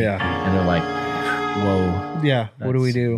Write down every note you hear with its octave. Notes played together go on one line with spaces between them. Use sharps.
F2 D3 A#3 C#4 G#4 A6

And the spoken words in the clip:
Yeah. and they're like whoa Yeah, what do we do?